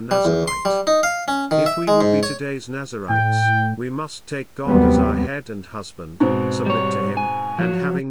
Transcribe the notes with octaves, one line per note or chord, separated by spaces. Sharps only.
G3
E2
C6
G3
D#4
F5
C#4
D#3
E5
G#3
G#2
C#5
A2 G5
F1 D#2 F#3 G3 B3 C4
G#2 B2 C4
G3 C#5
G#5
F3 F#3 F#4